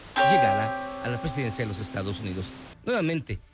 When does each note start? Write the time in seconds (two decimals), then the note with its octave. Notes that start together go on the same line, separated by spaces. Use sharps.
0.16 C4 G4 C#5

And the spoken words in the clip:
llegara a la presidencia de los Estados Unidos. Nuevamente,